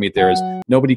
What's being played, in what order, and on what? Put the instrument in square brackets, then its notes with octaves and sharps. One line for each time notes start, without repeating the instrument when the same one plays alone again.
[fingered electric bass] F#3 [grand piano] F#5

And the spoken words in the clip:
me there is nobody